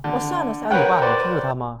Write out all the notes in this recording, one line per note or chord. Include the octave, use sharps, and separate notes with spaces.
D3
A#4 B4 C#5 F#5 G5
C5 D5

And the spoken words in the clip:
我算了算了但你，爸很支持她吗？